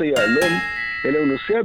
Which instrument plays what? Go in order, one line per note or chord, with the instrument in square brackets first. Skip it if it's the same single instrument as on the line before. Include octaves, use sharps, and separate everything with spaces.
[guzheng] F5 [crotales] G#6 A#6 E7
[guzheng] G#5 [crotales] E6 C7
[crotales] B6